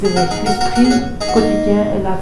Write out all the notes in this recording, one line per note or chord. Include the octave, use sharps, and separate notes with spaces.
G#4
F#4 A#4
D#4 G#4
F#4 A#4
F#4 A#4
F#4 A#4
G#4
C#4 F#4
D#4 G#4
F#4
A#3 D#4